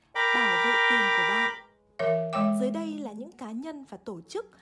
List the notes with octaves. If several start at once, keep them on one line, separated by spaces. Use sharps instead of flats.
A#4 G5 A#5 B5 D6
E3 A#4 C#5 E5
G#3 C#5 E5 G5 D6